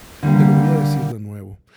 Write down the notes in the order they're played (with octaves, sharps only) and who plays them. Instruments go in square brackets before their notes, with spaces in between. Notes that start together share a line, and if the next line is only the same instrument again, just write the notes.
[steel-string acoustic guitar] D3 G3 A#3